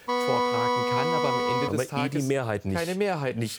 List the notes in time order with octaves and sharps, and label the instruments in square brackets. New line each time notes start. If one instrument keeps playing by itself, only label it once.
[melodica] B3 B5 C#6